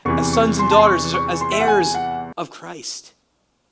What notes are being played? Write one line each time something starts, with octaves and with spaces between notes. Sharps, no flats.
E2 C3 E3 C#6
C#6
C6
A5
C6
C#6
C#6
C6
E5
F#5
G#5
F#5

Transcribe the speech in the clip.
as sons and daughters, as, as heirs of Christ.